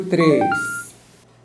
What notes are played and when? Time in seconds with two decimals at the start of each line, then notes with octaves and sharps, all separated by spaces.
0.20 C#6
0.31 D5
0.41 G5
0.52 F6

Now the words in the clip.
3,